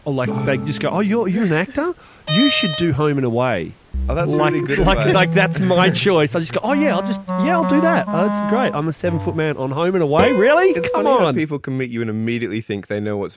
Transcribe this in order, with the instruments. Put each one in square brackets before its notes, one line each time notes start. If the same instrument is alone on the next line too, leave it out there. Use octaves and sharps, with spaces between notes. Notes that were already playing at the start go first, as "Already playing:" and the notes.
[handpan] A#2 G#3 C#4 A4
[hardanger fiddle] D#5
[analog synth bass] C2
D3
F4
E1
D3
E3
F3
[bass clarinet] G3
F#3
F#3
G#3
G2
[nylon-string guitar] B4 C5